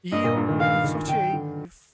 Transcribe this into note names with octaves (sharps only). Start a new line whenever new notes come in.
G2 D#5
A#2
G2
D#3
D#3 F5
D#3
D#3 G5
D3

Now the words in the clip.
E eu sorteei e